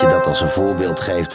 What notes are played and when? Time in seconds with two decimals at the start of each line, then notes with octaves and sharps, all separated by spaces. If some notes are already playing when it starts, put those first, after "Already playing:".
Already playing: C4 C5
0.14 C3
0.36 C3
0.57 C#4
0.79 C3
0.99 C#4